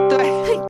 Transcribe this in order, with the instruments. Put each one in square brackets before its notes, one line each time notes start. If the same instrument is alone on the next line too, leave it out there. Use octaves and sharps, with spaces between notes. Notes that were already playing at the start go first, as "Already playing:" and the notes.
Already playing: [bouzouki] C3 G3